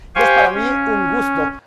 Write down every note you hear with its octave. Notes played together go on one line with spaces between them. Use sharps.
G4 C5 F5 G5 G#5 C#6
C#4